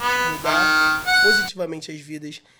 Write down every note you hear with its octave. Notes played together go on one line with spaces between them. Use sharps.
B3
D#3
F#5